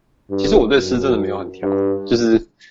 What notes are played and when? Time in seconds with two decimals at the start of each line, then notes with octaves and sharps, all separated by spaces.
0.30 G2
0.74 F#2
1.63 G2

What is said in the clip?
其实我对吃真的没有很挑，就是